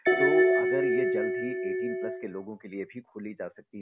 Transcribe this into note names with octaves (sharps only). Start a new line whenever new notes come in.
F#4 E5 A6 C#7